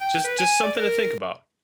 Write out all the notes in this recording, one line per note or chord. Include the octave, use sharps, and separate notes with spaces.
G5
B4
G#5
D5
A#4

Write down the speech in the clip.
just just something to think about.